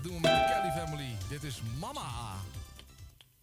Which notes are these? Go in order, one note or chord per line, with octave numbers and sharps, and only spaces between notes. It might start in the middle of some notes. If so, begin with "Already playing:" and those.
E5 G5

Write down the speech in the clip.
doen we met de Kelly Family. Dit is Mama.